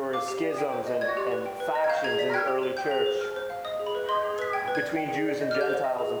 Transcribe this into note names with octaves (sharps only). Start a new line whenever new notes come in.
F5 D6
G4
D5
G5
C5
D#5
D5 G#6
G4
B4
G5
B4
D#5
G#6
F5 G6
G#4 G#6
D5 B6
G5 G#6
G4
C5
G5 G6
G#4
C5
C5 F6
C5
F5
D#5 D#6
G#4
B5
B4
D#5 C6
G#4
B4 B6
G5 G#6
B4
G#6
D5
G5
G#4
D5
D#5 G6
G4 F6
G6
C5
D#5
G#4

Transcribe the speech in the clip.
were schisms and, and factions in the early church between Jews and Gentiles. And